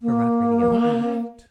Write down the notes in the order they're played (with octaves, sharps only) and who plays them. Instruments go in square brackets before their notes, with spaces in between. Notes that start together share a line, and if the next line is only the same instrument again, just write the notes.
[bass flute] A#3